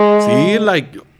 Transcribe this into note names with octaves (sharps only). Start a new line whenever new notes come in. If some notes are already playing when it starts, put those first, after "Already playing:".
Already playing: G#3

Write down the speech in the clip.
Sí, like,